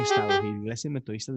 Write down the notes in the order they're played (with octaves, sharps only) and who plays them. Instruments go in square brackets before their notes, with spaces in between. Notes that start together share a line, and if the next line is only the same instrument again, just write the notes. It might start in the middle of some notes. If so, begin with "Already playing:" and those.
Already playing: [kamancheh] G#4
[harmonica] G4
G4